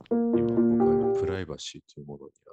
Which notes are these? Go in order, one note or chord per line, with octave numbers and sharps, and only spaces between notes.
A#3
A#2
A#2
G4
G4